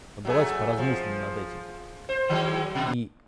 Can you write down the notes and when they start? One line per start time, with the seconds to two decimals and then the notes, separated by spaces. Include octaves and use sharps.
0.25 F#3 A3 G#4
0.78 F3
2.09 C5
2.29 D#3 F#3 G#3
2.75 B2